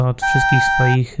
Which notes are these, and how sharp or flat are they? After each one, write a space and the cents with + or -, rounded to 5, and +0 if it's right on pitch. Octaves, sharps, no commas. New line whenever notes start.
G5 +0 A#5 +5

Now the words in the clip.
od, wszystkich swoich